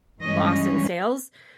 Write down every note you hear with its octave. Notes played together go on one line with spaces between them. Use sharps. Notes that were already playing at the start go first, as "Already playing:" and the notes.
G2 E3 G#3 C#4 D#5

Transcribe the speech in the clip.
loss in sales,